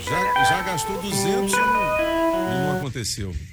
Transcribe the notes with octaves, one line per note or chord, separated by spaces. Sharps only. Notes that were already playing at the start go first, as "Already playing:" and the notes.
B4
G5
A4
G3
B4
D#5
E4
F#3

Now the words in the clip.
Já, gastaram já o gastou dobro, 200 e não, 200, e não aconteceu,